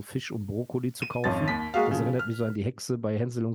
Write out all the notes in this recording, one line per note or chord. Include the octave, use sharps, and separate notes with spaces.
D#7
G#1 F2 C#4 A6
D#2 B6
G#3 A#3 F#4 G#4 F5
C#3 F3
F6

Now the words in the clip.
Fisch und Brokkoli zu kaufen, das erinnert mich so an die Hexe bei Hänsel und